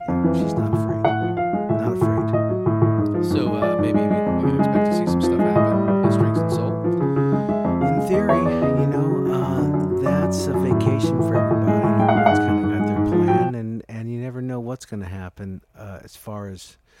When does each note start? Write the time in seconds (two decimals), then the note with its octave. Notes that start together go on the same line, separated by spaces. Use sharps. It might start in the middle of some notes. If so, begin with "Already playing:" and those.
Already playing: F5
0.08 F2
0.24 E3
0.40 G#3
0.57 A2
0.73 A2
0.89 A2
1.05 A2 F#5
1.21 F3
1.37 F3 F5
1.53 G#3
1.69 A2 E5
1.85 F#3
2.01 A2
2.17 A2
2.33 A2 D#5
2.50 F#3
2.66 A2
2.82 A2
2.98 G#2
3.14 F3
3.30 G#2
3.46 G#3
3.62 F3 D5
3.79 G#2
3.94 G#3
4.11 G#3
4.26 F2
4.43 C#3
4.59 G#3
4.75 G#3
4.91 F3
5.07 F2
5.23 F3
5.39 G#3
5.55 A2 D#5
5.71 G3
5.88 G3
6.04 A2
6.20 A2
6.36 E3
6.52 A2
6.68 E3
6.84 F3
7.00 C#3
7.16 C#3
7.32 G#3
7.49 G#3 E5
7.64 F2
7.81 C#3 F5
7.97 G#3
8.13 E2 D#5
8.29 E2 C#5
8.45 E2 D5
8.61 C#3 D#5
8.77 C#3
8.93 C#3
9.09 F#3
9.26 F#3
9.42 F#2
9.57 D3
9.74 F#2
9.90 F#3
10.06 F#2 D5
10.22 F#2
10.38 F#3
10.54 F#2
10.71 A2
10.86 A2
11.03 E3
11.19 A2
11.34 A2 D#5
11.51 A2
11.67 G#3
11.83 A2
11.99 G#3 G5
12.09 F#5
12.15 G#3 F5
12.26 G#2 F#5
12.48 G#2
12.63 G#2
12.79 G#3
12.96 G#2
13.12 F3
13.28 F#3 G5